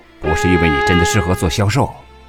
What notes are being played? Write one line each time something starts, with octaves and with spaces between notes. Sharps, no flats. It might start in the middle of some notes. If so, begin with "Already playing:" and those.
G#4